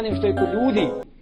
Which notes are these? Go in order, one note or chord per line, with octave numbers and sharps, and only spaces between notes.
F#2 C#4 E5
C4 D5 F5 G5 F6 G6
C4 G#4 B4 C5 D#5 F#5